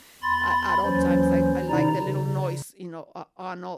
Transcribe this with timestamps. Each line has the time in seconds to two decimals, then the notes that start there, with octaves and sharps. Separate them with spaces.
0.22 E2 B5 C6 A6
0.84 D#2 E3 F#3 C#4 C5
1.69 C3 D#3 D#4 E4 D5 A#5
1.99 C#3